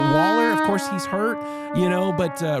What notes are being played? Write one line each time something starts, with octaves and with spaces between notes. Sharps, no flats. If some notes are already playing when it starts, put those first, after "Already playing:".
Already playing: D#4
C#4
D4
D4
C#4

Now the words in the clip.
Waller, of course he's hurt, you know, but uh,